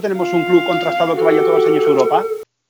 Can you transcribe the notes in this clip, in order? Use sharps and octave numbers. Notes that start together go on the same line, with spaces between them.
F4 F5
F#4 G4 A4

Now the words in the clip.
tenemos un club contrastado que vaya todos los años a Europa.